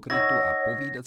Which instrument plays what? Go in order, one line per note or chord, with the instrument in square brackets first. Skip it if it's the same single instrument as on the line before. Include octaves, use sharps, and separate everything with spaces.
[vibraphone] D#4 D#5 F#5 [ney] C#5 [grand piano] C#6 E6 G#6 [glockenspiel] A#6